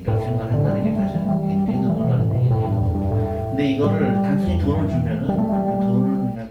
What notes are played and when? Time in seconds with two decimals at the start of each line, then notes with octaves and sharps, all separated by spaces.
0.08 A2
0.54 D3
0.64 E3
0.68 G3
0.84 A3
0.99 G3
1.14 E3
1.28 G3
1.68 A3
1.74 G3
1.89 E3
2.04 B2
2.19 A2
2.34 B2
2.50 A2
2.65 G2
2.81 E2
2.95 G2
3.11 A2
3.86 G3
4.02 G3
4.47 E2
4.61 G2
4.78 E3
5.28 G3
5.38 A3
5.52 G3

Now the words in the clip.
이런 생각을 한다는 게 사실 굉장히 눈물 나는 얘기네요. 근데 이거를 단순히 돈을 주면은 그 돈을 그냥